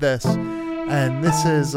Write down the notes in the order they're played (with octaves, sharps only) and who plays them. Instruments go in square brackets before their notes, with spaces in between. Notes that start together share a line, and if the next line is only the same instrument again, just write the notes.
[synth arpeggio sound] C3 F3 A3 [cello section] E4
[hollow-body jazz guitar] D#3 A5 [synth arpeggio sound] E6